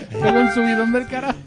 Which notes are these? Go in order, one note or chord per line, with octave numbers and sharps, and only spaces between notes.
A4
G4 G5
F5
G5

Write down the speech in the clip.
pego un subidón del carajo.